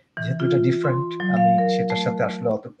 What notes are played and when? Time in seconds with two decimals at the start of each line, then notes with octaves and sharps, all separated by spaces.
0.17 E3
0.40 F4
0.84 C6
1.20 F#3
1.37 F5
1.58 A#4
1.90 A3